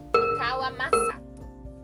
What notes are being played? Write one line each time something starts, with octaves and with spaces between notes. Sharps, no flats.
A#4
A#4